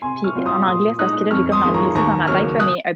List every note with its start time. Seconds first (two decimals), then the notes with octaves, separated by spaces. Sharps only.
0.02 C3 G#5 C6
0.24 C#6 F6
0.35 F#3 C4 F4
0.46 C6 D#6
0.66 A#2 C6 D#6
0.99 G#3 D#4 D#6 F#6
1.31 F2 C#6 F6
1.52 C6 D#6
1.64 D#3 G#3 C#4 F4
1.74 A#5 C#6
1.95 D#2 A#5 C#6
2.27 C#3 F#3 A#3 C#6 F6
2.59 D#6 F#6